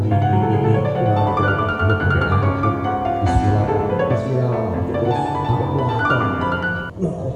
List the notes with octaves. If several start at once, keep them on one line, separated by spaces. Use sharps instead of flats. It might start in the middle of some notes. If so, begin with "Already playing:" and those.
Already playing: B2
C#2 F5
F#5
F#3
A4
C#2 G#4
A4
F3 C#5
D5
F3 F#5
F#5
A3 A5
B5
D2 D6
F#6
F6
A3 D6
F6
A3 F6
F6
C#2 F#6
F6
C#2 F6
D6
C#4 C#6
F4 D6
G#2 F#5
F4 F5
F2 F#5
F#1
G#3 A4
A4
F3 B4
C#5
A3 D5
A3
A3
F2
F#1 D5
F#5
A5
D3 G#5
A5
D3 B5
A5
F#1
B3 B5
A5
D3 F#6
D6
F6
F2 D6
F3 B5
F6
F3 F#6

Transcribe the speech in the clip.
ngingi ngingi jemaah kula pun gelut sampai lamuk pun. Bismillah pun. Bismillah ojo terus sampai muakel nopo